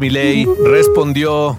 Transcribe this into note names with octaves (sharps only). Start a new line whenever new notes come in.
D4
A3
F#4
G#4